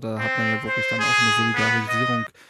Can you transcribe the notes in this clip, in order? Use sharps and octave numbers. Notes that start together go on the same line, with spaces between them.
C4
C5
G#4
B3
D#5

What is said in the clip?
Da hat man ja wirklich dann auch eine Solidarisierung